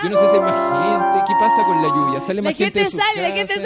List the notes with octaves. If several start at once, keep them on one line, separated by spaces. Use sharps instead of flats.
G3 C#4 F4 D5
E5
F5
G5
C#4 F4 A#5
C#6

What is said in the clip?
Yo no sé si hay más gente. ¿Qué pasa con la lluvia? Sale La más gente, gente de sus sale, la gente casas?